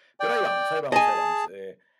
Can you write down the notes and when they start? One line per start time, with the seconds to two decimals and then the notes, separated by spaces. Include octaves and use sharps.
0.20 D5 G5
0.92 G#4 D#5 G#5 A5